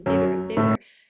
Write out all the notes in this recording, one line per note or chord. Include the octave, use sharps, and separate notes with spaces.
F#2 F#3
A2 A3